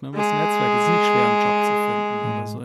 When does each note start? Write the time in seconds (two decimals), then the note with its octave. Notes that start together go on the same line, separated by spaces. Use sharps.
0.15 G#3 G#4